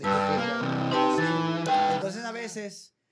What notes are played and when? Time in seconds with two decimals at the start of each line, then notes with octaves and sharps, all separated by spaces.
0.04 G2 B4 A5 E6
0.37 A#3
0.61 C3 E3
0.91 D#4 G4 B4 C5 A5
1.18 E3 A6
1.67 B4 G5